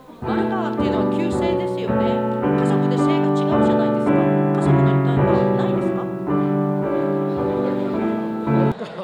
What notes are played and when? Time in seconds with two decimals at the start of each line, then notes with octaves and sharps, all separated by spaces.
0.22 B2 A3 E4
0.77 B2 G3 B3 D4
1.32 B2 F#3 C#4
1.87 B2 A3 C#4
2.42 D3 G3 B3
2.97 D3 G3 D4
3.51 B2 A3 D4
4.06 D3 G3 C#4 E4
4.62 C#3 F#3 C#4 E4
5.17 B2 G3 C#4 E4
5.72 F#3 C#4 E4
6.27 D3 G3 D4
6.82 D3 G3 C#4 E4
7.36 B2 G3 B3 D4
7.92 E3 A3 E4
8.46 C#3 F#3 A3 E4